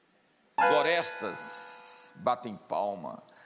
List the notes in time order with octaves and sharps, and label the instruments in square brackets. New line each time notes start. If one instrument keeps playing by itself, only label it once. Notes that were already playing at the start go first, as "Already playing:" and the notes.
[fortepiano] B4 F5 G#5 A5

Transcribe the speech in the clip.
florestas batem palma,